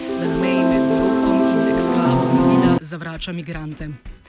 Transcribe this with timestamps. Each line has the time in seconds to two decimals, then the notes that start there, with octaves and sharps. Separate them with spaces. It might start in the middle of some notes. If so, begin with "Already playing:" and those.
Already playing: C4 E4
0.08 G4
0.24 A3
0.41 C4
0.57 E4
0.74 G4
0.90 A3
1.06 C4
1.23 E4
1.39 G4
1.56 A3
1.72 F3
1.89 B3
2.05 C3
2.21 C3
2.38 F3
2.54 B3